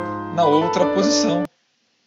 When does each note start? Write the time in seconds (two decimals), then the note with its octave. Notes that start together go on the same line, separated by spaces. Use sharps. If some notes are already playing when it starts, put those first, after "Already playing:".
Already playing: G#2 F3 C5 C6
0.42 B4 B5
0.53 B5
0.61 A4 A5
0.81 D4 D5
1.01 D4 D5